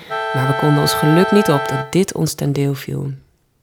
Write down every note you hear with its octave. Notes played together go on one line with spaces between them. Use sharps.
A4 E5 G5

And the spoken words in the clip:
maar we konden ons geluk niet op dat dit ons ten deel viel.